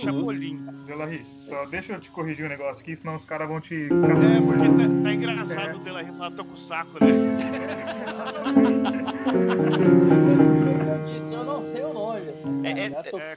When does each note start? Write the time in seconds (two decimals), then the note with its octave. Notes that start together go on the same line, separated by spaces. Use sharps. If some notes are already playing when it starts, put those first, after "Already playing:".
0.02 C#3
3.90 F3
4.03 D#3
4.15 C#3 F3
4.53 C#3
4.60 D#3
4.68 C#3 F3
7.01 A3 C4
8.45 C#4
8.56 A3 C4
9.25 C4
9.33 F#3 A#3
9.59 D#3
9.79 F#3
9.85 C#3 F3
10.10 D#3
10.25 C#3
10.39 D#3
12.44 C#3